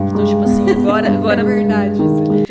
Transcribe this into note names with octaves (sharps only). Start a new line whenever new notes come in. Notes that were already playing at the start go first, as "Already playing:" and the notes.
Already playing: G2
G#3
B3
B3
G2
G#3
G2
D#3
G#3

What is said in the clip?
Então, tipo assim, agora. agora... é verdade isso, gente.